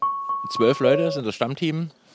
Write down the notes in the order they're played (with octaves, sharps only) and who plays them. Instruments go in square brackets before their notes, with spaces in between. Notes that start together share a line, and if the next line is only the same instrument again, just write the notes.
[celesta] C#6
C#6
C#6
C#5